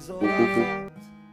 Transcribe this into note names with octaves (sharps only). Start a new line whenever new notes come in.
G#2 G3 G4
A#2
A#2